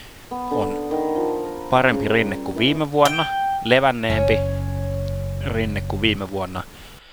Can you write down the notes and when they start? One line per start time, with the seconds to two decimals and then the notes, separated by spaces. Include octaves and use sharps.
0.31 B3
0.51 D3
0.91 D#3
1.16 F3
1.45 A#4
1.77 A#5
1.90 C#3
2.20 G3
2.56 E3
3.05 G5
4.10 F#1 C#4 C#5